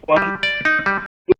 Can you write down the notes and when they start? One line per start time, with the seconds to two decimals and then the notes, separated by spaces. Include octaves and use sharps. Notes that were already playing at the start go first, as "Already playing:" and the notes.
0.16 G3
0.43 D5
0.65 D#4
0.86 G3